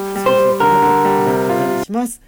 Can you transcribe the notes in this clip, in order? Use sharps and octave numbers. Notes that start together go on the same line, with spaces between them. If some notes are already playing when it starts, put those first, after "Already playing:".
Already playing: G3
G3
C5
G3
D3 A#4
D3
G3
C3
F4